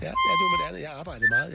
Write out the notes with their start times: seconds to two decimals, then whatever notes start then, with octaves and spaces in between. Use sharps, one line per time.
0.15 C6
1.22 A6
1.31 G6